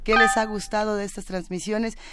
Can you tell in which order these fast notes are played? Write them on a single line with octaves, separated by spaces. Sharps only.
D#6 G5 A6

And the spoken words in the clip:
¿Qué les ha gustado de estas transmisiones?